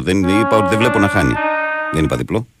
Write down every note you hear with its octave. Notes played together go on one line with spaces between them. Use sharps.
C#4
D4
D#4